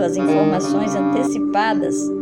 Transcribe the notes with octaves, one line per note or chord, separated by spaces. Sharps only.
C#3
D#3
C#3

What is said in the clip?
as informações antecipadas